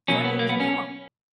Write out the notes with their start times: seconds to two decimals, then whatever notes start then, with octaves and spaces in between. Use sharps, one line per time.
0.08 B2 F#3 A#3 C#4
0.25 B3
0.39 A#3
0.49 B3
0.60 C#4